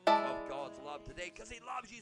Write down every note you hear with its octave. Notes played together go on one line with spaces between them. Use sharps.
G#3 E4 D5 E5 A5